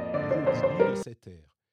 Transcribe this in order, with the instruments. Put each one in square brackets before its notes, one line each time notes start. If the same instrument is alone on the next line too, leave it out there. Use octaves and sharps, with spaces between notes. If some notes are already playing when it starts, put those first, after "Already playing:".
Already playing: [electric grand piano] F2 A#3 [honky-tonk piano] D5 D#5
[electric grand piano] D3 [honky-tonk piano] D5
[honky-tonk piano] C5
[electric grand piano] F2 [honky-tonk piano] C5
[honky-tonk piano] C5
[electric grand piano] G3 [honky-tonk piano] A#4